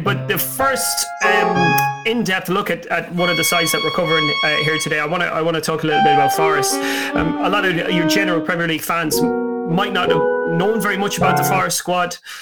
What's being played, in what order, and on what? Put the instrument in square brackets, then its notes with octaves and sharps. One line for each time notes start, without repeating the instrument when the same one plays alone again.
[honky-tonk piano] C3
F5 G#5
[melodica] A3 G4 G#4 [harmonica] C#5
[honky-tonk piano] C#3 [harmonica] G#5 [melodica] C#6
[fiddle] C#6
C#6
[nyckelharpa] G5
G4
C#4
D4
F#4
D#4
[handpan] B3 F#4 A#4
G#4 B4
C#3 F3 A4 C5 F5 F#5